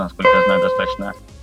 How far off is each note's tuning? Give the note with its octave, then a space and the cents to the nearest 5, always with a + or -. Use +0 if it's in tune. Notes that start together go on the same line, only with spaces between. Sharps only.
C5 -25